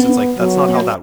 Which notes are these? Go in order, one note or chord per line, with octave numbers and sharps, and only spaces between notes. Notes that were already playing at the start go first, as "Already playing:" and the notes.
Already playing: B3
F#3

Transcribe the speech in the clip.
mm-hmm. it's like that's not yeah. how that